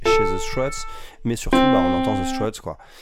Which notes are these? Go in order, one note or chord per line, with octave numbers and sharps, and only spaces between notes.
A4
C4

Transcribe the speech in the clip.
chez The Struts mais surtout bah on entend The Struts quoi